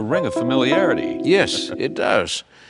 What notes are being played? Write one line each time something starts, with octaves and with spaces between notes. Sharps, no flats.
D#5
C5
E4
C4
D#4
E4
F#4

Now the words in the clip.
ring of familiarity. Yes, it does.